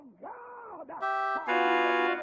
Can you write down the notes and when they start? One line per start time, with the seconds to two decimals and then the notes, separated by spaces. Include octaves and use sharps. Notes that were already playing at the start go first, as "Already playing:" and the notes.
1.01 G4 E5
1.47 B3 F4 F#4 F5 G#5